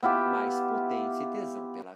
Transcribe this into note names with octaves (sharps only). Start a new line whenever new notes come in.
B3 E4 F4 G4